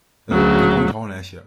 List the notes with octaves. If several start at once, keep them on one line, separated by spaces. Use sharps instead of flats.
D2 C#3 F#3